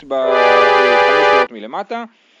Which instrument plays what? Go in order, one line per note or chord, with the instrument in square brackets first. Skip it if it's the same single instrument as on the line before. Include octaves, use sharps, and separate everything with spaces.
[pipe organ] G4 G#4 B4 D5